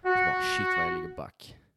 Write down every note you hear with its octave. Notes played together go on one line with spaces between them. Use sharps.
F#4